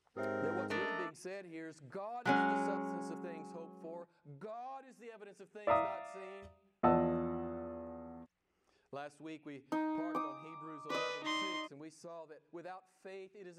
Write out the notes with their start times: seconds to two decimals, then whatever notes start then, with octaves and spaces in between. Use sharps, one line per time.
0.17 G#2 C4 G4 A#4 C#5 E5
0.70 A3 D4 A#4 D5 D#5 A#5
2.25 F#3 G#3 C#4
5.67 D5 E5 F5 A#5 D#6
6.83 E2 F3 D#5 F#5 A5 E6
9.72 D#4
10.15 D6 D#6
10.90 B4 D5 D#5
11.24 D#4 C6